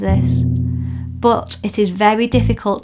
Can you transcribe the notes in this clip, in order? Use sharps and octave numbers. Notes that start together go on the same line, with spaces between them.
F2 B2
A1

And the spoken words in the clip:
this, but it is very difficult